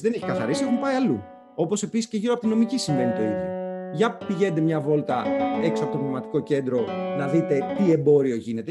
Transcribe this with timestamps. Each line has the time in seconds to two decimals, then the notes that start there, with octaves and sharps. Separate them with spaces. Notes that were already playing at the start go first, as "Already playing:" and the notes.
0.22 F#3
0.37 D4
0.52 C#4
0.66 B3
2.44 G3
2.88 F#3
4.21 G3
5.10 B3
5.25 C#4
5.39 B3
5.54 A3
6.78 G3
6.87 F#3
7.61 B3
7.69 C#4
7.76 D4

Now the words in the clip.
Δεν έχει καθαρίσει, έχουν πάει αλλού. Όπως επίσης και γύρω από την νομική συμβαίνει το ίδιο. Για πηγαίνετε μια βόλτα έξω από το πνευματικό κέντρο να δείτε τι εμπόριο γίνεται.